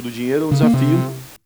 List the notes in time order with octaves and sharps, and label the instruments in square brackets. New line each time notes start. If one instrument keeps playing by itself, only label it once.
[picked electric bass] C#3
A#3
C3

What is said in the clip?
do dinheiro, é um desafio